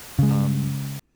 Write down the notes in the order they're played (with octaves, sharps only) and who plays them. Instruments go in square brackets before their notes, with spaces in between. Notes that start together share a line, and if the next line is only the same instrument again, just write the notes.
[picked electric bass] C#3 G#3